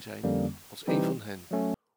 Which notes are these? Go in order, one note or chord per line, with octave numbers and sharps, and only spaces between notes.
F2 D3 G3 A#3 C#4
E3 G3 C4 D#4 G4
F#3 A3 C#4